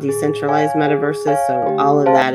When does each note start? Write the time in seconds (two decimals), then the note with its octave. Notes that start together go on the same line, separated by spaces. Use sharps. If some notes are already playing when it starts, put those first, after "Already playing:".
0.09 G#4
0.48 C#5 F5 G#5
0.88 G#4
1.27 C#5 F5 G#5
1.67 G4
2.06 C5 F5 A5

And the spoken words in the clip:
decentralized metaverses so all of that